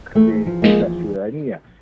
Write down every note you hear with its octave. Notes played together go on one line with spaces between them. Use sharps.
E2 A3
F3
G#3 A#3
E2